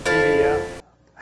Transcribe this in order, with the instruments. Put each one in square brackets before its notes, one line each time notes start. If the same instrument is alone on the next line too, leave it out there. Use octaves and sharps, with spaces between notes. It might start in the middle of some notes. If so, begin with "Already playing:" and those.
[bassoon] F2 [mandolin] E4 F5 A5